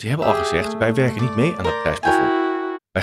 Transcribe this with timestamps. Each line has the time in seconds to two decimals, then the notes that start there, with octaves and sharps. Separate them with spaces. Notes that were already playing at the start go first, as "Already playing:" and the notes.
0.22 G4 G#4 E5
0.64 A3
1.19 D5
1.64 A#4 C5 D5
2.03 E4 F#4 A#4 G5 G#5